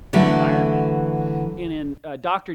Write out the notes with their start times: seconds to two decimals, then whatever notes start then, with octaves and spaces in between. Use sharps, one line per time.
0.13 D3 E3 F#3 A3